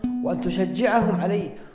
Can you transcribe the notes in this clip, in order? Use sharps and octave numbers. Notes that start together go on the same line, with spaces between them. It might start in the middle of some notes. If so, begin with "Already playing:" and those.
B3
F3